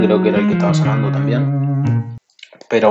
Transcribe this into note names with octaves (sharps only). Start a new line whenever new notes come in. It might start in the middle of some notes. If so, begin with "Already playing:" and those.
Already playing: F#3
G#3
F3
D#3
C#3
A#2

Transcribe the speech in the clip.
creo que era el que estaba sonando también. Pero